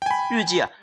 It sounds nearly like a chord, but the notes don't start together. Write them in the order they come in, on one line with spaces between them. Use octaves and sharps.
G5 G#5 B5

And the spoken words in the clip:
预计啊。